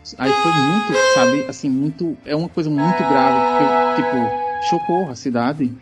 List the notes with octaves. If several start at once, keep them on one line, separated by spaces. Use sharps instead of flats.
G#4
C5
B3 B4 E5 G#5 A#5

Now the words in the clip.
Aí foi muito, sabe, assim, muito. É uma coisa muito grave, porque, tipo, chocou a cidade.